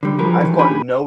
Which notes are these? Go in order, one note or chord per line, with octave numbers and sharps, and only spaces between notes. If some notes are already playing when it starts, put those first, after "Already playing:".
D3 G3
F3 F#3 G#4 A#4 B4
D#3 E3
C#4 D4 G4 G#4 G#5 B5